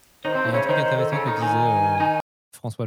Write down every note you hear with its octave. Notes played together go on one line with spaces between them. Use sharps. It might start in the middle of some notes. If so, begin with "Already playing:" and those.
D#3 D#4 C5 C#5
C3 C4
A2 A3
C#3 C#4 C#5
D#3 D#4 C5
C5
A4
C#3 C#4 A4
D#3 D#4
D#3 D#4 G#5
D#3 D#4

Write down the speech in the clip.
Il y a un truc intéressant que disait François